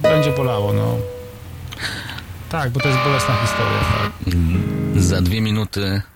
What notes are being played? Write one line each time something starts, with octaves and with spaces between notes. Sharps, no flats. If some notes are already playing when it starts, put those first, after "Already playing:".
B4 D#5
G#3 D5
F#2 C3 D#3 G#3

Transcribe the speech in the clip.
będzie bolało, no. Tak, bo to jest bolesna historia, tak. Za dwie minuty,